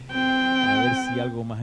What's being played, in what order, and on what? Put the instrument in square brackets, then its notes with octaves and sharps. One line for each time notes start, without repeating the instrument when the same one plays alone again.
[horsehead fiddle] C4 G5